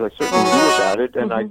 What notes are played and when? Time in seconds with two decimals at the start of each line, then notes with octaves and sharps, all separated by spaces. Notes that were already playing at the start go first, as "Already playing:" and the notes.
0.21 B3
0.32 F#3 C#4
0.44 C#4
0.52 F#4
0.56 D#4
0.68 F#4